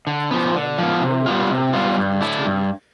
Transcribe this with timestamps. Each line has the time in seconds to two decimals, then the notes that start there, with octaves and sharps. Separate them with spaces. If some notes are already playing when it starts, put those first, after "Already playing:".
0.07 D3
0.31 F3 B3
0.54 D3
0.78 F3 B3
1.02 C3
1.26 G3 B3 F4
1.50 C3
1.73 G3 B3 F4
1.98 G2
2.21 D3 A3 E4
2.45 G2